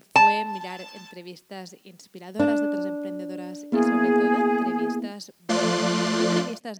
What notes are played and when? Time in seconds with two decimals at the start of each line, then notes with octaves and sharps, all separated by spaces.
0.16 A5
2.39 D4
3.72 A#3 B3 E4 G#4
5.49 F3 A3 F4 D5 C6 F#6